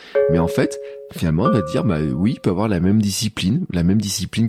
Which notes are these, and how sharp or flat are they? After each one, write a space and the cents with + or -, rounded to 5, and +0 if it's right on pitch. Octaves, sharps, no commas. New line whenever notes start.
G#4 +20 C#5 +10
C5 +20 D6 +0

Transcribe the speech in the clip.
Mais en fait, finalement, on va dire, bah oui, il peut avoir la même discipline, la même discipline